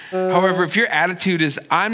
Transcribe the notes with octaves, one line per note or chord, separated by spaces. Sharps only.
F#3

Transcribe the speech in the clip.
However, if your attitude is, I'm